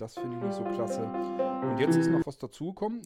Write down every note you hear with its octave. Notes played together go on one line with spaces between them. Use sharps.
F4
G3
F4
C4
F4
C4
C3
E3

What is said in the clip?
Das finde ich nicht so klasse. Und jetzt ist noch was dazugekommen.